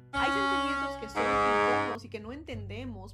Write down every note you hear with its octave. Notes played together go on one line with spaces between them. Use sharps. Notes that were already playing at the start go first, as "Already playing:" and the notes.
C#4
G#2